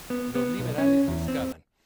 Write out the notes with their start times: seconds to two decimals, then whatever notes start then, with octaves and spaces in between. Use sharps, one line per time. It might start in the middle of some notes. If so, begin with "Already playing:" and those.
0.10 B3
0.35 B3
0.59 B1
0.78 C#4
1.08 E2
1.28 C4